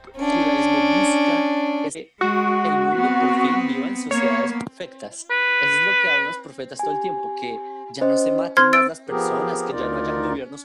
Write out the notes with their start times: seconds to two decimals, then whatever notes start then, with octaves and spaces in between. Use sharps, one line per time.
0.18 C#4 D4
2.21 G#3 F#4
2.94 B3 C4
4.11 A#3 B3 C#5
5.31 B4
6.79 G4 G#5
8.01 C#4 C5 D#5
8.57 C4 C5 C6 F6 G#6
8.73 E6 A6 D7
9.09 F3 B3 G4 G#4 A#4
9.71 D2 D#4 F4 A#4 D5